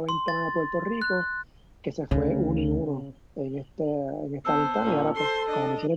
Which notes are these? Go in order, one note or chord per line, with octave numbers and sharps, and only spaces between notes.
C6
A6
F#6
D2 C#3
B3 C5 A5 E6
A#2 C#4
A4 C5 C6
D4 D#5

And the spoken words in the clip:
ventana de Puerto Rico? Que se fue 1 y 1 en, este, en esta ventana y ahora, pues, como mencioné,